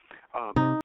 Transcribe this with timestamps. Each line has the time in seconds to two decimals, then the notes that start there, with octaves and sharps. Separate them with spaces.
0.56 C3 D#4